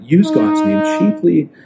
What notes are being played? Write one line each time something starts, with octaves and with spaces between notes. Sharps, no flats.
D#4